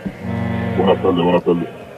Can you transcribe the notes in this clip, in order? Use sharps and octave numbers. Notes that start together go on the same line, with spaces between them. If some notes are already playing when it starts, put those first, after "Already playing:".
F#2 A#2